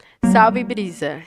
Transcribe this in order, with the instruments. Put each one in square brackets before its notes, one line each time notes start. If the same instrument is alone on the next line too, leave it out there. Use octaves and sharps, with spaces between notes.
[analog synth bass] F#3 [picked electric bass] A#3
[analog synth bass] G3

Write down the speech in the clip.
Salve, Brisa.